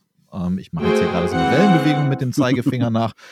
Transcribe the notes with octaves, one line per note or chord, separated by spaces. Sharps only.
G#3 A3 F#4 G#4 C5 G5
E3 G#3 C4 F#5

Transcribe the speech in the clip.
ähm, ich mache jetzt hier gerade so eine Wellenbewegung mit dem Zeigefinger nach.